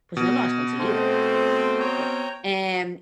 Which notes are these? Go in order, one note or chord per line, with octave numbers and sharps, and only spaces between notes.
B2
A3 C4 A4 C5
C#5 G5 A#5